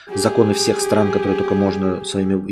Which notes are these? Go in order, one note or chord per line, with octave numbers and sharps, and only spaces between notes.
G4 G#4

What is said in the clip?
законы всех стран, которые только можно своими